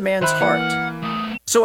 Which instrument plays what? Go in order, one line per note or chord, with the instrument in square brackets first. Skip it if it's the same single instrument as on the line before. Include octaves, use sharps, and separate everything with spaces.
[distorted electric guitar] D#3 D#4 [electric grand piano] C5 E5 B5 [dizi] F#6
[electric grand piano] E3 A#3 [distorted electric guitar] F#5
[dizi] F6
[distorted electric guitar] A3 B3 [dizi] D#6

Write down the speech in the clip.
man's heart. So